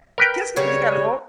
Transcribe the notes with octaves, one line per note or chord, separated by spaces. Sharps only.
A#4 B4 G5
C#3 F#3 G3 C#5